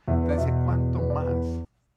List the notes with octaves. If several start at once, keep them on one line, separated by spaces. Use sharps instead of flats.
E2 E5
B4
D5
B2 E5
E2
E2 B4
D5
B4
E2